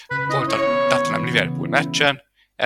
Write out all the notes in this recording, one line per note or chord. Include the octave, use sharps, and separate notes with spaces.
C#3 B4
E4 D#5
E4 C#5
B3
B3
E3
C#3
C#3
E4
C#3